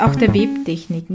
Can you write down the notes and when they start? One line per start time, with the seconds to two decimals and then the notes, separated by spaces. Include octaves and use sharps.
0.06 C#3
0.17 C4
0.28 G#2
0.39 C#4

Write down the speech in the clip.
auch der Webtechniken